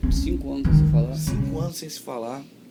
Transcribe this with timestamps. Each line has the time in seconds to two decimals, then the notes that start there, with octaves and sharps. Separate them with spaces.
0.03 C#4
0.65 D#3
1.27 C#3